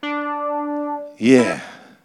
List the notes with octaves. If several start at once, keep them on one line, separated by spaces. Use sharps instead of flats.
D4
E4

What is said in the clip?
Yeah.